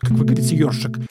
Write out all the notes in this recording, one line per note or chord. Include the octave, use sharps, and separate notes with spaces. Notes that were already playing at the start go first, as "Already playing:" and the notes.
B2
A3
C3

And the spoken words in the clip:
как вы говорите, ёршик.